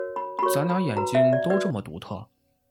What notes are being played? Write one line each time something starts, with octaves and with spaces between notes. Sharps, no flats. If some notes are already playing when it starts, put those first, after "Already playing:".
Already playing: F#4 A#4 C#5
B5
B5
F#4 A#4 C#5 C#6
B5
F#4 B4 A#5
E5
D5
F#4 B4 D5